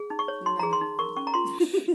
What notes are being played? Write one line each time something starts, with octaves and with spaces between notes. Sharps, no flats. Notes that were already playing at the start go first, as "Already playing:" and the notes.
Already playing: G#4
D#4
C#6
C#5
D#4 C6
G#4 A#5
C6
D#4
A#4 C#6
C#4 C#6
A#5
F4 C6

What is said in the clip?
No, no, no. no.